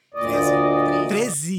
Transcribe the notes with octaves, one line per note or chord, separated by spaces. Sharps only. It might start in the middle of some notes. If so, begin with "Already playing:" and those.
D2 A#2 D5 D#5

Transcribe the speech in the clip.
Treze. Três. Treze.